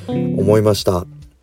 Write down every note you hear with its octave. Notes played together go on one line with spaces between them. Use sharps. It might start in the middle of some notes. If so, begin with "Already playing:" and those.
C#3 F3 B3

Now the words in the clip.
思いました